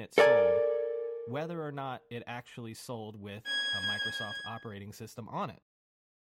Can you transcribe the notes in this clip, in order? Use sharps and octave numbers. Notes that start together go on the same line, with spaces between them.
A4 A#4 D5 G#5
G#6